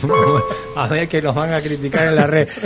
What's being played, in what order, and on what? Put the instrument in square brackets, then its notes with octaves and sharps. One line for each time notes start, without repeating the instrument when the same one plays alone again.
[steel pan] A4 C5 C6 C#6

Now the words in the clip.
A ver que nos van a criticar en la red.